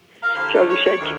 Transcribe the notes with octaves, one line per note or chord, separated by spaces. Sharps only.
A#4 F5
D3 E4 G4 C5
C#3 F#3 G3 A3 D4 D#4
C#5
C#5 D5
D2 D3 D#3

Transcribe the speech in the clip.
és az is egy